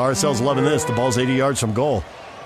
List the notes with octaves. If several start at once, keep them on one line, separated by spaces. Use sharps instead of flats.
G3
D#3
B4